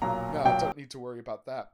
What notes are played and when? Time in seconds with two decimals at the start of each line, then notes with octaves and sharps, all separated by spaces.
0.02 B1 A#2 F#3 A#5
0.45 B1 A#2 F#3 G5